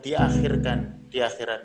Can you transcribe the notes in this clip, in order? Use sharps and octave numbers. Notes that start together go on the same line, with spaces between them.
C2 C3 D#3 G#3 B3